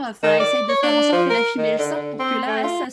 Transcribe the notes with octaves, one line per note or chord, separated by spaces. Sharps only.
D#3
D5
C#5
D4
F3
A#4
D#3
D3
D3
C4
A3
F4